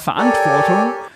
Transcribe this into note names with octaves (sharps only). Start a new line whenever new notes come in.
G4 A4 A#4 C#5 D5 G#5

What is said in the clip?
Verantwortung